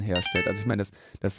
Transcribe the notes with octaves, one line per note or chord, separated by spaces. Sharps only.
A#5
G5
A4